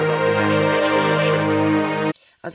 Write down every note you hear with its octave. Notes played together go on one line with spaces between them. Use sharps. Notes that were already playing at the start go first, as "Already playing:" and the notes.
Already playing: G#2 D#3 A#4 C5
D5
A#4
G#2 D#3 D#4